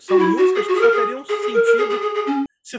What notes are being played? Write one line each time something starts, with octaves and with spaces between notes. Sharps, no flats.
F#4
E4
F#4
G#4
F#4
G#4
A#4
G#4
G#4
G#4
A#4
A#4
G#4
G#4
G#4
G#4
C#4